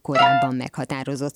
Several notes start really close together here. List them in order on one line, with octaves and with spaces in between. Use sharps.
E5 F5 B5 A5